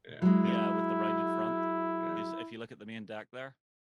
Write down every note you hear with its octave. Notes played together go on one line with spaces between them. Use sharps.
F#3 G#3 E4